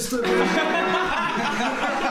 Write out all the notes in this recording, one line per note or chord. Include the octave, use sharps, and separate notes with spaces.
F#3 B3 E4 F#4 A#4
D#4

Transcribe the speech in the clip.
стой, подожди.